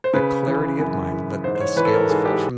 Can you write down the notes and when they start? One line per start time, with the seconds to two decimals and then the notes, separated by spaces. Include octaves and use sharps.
0.04 C5
0.13 C#3 B4
0.47 E3
0.80 F#2
1.12 E3
1.44 G#2 C5
1.55 C5
1.60 C#5
1.76 E3 B4
1.86 A4
1.93 A#4
2.10 G#2 G#4
2.25 G4